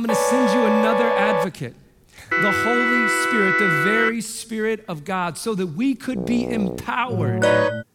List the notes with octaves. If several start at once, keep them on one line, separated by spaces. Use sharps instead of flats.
B4 C#5 D5 G#5 A5
E4 F#4 B4
B1
A2 F#3
D#4 B4 C#5 D5 F#6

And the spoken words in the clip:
gonna send you another advocate the Holy Spirit, the very Spirit of God, so that we could be empowered